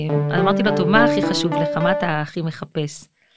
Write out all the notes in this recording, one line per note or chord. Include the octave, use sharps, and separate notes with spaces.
D3
G3
D3
D4
E3
D4
D4